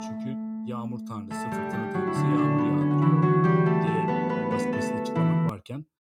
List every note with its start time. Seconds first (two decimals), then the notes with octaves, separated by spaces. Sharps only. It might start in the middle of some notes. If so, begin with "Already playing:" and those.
Already playing: A3
1.30 A3 A4
1.51 G3 G4
1.73 G3 G4
1.94 F#3 F#4
2.07 E4
2.15 D3 D4
2.30 C#4
2.37 D3 D4
2.58 B3
2.81 C#4
2.91 F#4
3.01 E3 E4
3.22 F#3 F#4
3.44 G3 G4
3.66 A3 A4
3.87 A3 A4
4.08 B3 B4
4.29 B3 B4
4.51 B3 B4
4.73 A3 A4
5.15 E3 E4